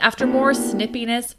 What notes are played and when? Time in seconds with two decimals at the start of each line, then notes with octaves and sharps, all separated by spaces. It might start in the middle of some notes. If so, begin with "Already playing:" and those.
0.20 A#3 B3 D4 E4 F#4 G4